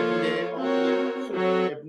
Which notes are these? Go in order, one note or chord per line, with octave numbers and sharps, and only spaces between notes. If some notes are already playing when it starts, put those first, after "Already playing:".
Already playing: F3 A#3 F4 A4 C#5
C4 F#4 A#4 C#5
F#3 C4 F#4 A4 C#5